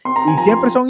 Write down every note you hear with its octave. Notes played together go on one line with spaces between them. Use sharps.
C4 C6
A#5
G#5
F3 A#5
C6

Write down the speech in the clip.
Y siempre son